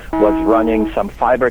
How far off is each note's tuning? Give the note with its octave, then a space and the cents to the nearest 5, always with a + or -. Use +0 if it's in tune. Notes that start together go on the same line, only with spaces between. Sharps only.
E4 -45 G#5 +0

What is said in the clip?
was running some fiber